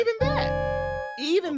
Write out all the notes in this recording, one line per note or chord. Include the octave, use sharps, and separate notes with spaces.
F1 D#3 C#4 C5 D5 G#5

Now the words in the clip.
even that, even